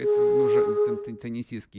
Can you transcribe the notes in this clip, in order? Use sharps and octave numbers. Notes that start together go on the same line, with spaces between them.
G#4